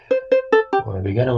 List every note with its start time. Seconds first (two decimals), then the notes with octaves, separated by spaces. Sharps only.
0.11 C5
0.32 C5
0.52 A4
0.73 G4